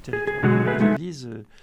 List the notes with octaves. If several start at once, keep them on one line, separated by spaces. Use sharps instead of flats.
G#4
G#4
B2 D3 F#3 G#3 F#4 G#4
A3 G#4 B4
G#3 D#4 A4 E5